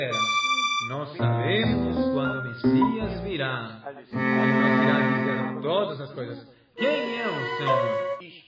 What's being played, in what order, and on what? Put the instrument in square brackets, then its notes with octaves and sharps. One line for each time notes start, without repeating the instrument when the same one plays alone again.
[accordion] D6
[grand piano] A#2
E2
C4
F6
C3
B5
A#1
[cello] C3 A3
[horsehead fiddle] F#4 B5 [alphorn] A#4
[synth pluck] C5 E5 C6 [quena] C#5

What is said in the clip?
era: Nós sabemos quando o Messias virá, ele nos irá dizer todas as coisas. Quem é o Senhor?